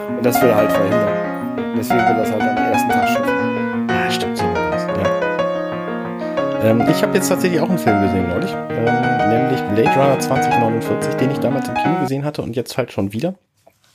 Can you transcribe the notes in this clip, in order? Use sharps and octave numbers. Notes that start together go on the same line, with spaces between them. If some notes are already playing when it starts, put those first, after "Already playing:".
Already playing: G#3
B2
C#4
F5
F3 D#5
C#4 D#5
D#5
F3 C#5
G#3 D#5
F3
C#4
B2
A#3
B2
F#3 F5
F#5
B2 F5
A#3
B2 F#5
C#4 F#5
B2 G#5
A#3 F#5
F5
B2
C#5
C#4 B4
A#2
A#3
A#2
F3 F#4
A#2
A#3
F3 G#4
D#4 A#4
F3 D#5
G#3 C#5
F3 C#5
D#4 B4
F3 C#5
D#4
F3
A#3
F3
D#4
C#3 C#5
C#4
C#3
F5
F#3 D#5
C#3
C#4
A#2
A#3
D#4
F#3 F5
A#2
A#3
D#3
D#4
D#3
A#3 F#5
D#3 F#5
D#4 F#5
D#3
B3
D#4
F#3 G#5
D#3
B3
D#3 F#5
C#4 G#5
D#3
G#3
D#3
C#4
A#2
B3
D#4
G#5
F#3 F#5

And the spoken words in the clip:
Und das will er halt verhindern. Ja. Und deswegen will er es halt am ersten Tag schaffen. Ah, stimmt, so rum war's, ja. Ähm, ich habe jetzt tatsächlich auch einen Film gesehen neulich, ähm, nämlich Blade Runner 2049, den ich damals im Kino gesehen hatte und jetzt halt schon wieder.